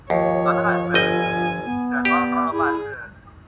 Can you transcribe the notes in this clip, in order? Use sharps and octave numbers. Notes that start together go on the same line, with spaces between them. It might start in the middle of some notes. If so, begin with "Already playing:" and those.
D#2 F3 C#5
G1 D#5 G#5
B3
G4 D5
E4 G#4